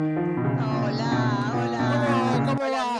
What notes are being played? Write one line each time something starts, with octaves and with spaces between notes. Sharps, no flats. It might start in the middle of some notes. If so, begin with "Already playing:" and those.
Already playing: D#3
F3
B2
C#3
A#2
C#3
B2
A#2
B2
A#2
C#3